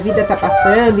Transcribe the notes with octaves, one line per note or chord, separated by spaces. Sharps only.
D#5
D5
G5
F#5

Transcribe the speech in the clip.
vida está passando